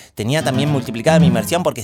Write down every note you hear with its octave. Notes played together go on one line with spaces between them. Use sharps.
B2
A2
A2
E2 E3
F#2 F#3
G#2 G#3